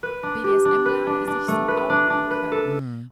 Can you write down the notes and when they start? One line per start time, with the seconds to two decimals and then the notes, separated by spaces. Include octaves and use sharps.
0.03 B4
0.23 D4
0.44 G4
0.65 D4
0.86 B4
1.07 D4
1.27 D4
1.48 A3
1.68 B4
1.90 D4
2.10 D4
2.31 B4
2.52 A4